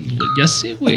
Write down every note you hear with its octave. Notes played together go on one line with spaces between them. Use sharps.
D#6